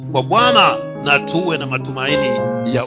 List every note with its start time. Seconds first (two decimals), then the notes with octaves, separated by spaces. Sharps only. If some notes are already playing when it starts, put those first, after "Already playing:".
Already playing: C3
0.09 D#3
0.38 D#4 C#5
0.66 D#3
0.95 G#3
1.23 C#4
1.51 C3
1.80 G3
2.09 G#3 C5
2.38 A#2